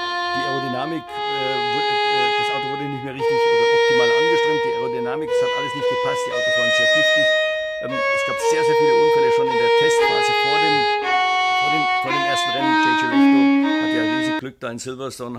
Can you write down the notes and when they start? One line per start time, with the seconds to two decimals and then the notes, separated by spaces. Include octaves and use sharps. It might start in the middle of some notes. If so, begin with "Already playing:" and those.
Already playing: F4
1.11 G#4
3.19 A#4
5.29 B4
5.81 B4
6.33 D#5
7.90 C#5
8.42 A#4
9.46 A#4
9.99 G#4
11.04 F#4
12.08 F4
12.60 D#4
13.12 C#4
13.65 D#4